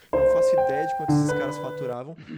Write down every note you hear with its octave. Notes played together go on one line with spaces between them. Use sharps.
C5
G5
D3
B4